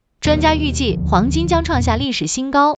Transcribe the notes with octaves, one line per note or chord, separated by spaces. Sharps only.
D#2 B2 G3
F1 D2 F3
E2 G2 A#2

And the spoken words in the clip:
专家预计，黄金将创下历史新高。